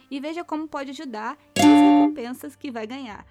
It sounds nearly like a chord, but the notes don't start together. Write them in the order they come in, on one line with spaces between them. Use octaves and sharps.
C#5 F5 D4